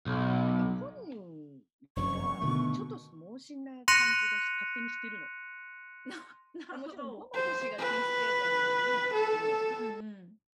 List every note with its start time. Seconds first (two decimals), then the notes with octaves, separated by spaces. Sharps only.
0.06 B1
1.96 F1 F#2 E3 C#6
2.41 B2 D3 D#3 A3
3.88 C6 F#6 A#6 C#7 D#7 F7
7.34 C5
7.79 B4
9.13 A4